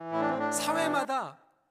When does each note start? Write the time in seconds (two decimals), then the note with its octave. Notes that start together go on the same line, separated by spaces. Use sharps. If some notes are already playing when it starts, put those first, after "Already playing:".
Already playing: E3
0.11 A2 E4
0.20 D4
0.29 A2 C4
0.40 D4
0.54 E3
0.76 B2